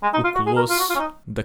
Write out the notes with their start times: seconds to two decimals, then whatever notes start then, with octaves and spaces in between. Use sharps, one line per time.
0.03 G#3
0.14 D#4
0.24 F4
0.35 F#4
0.46 G#4
0.56 A#4
0.69 F4
0.79 F#4
0.90 F4
0.95 C#4
1.00 D#4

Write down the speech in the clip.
o colosso da